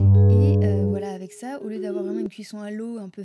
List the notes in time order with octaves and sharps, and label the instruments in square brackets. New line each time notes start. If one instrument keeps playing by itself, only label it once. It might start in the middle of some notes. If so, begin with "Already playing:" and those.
Already playing: [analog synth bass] G2
[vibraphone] G#4
G#4
G4
F#4
F4
E4